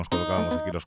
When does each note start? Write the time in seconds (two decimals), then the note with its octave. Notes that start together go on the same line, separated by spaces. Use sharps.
0.12 C4 D#4
0.38 A3
0.51 B3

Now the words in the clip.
nos colocábamos aquí los